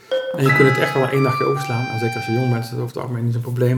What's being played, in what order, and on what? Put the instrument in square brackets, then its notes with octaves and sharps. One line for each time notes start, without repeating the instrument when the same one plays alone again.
[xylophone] C5
[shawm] G#4 [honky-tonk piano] E6 B6
[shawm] D6
G5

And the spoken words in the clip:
En je kunt het echt wel één dagje overslaan. En zeker als je jong bent is dat over het algemeen niet zo'n probleem.